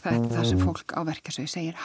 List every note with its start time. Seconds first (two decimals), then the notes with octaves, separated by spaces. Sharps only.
0.11 A#2
0.30 A#2
0.51 F#2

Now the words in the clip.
Það er það sem fólk á verkasögu segir.